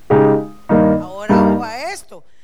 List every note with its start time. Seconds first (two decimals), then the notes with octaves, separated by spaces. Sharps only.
0.10 C#3 G#3 D#4 G4
0.69 G2 D#3 A#3 D#4
1.29 G2 G3 A#3 D#4 G4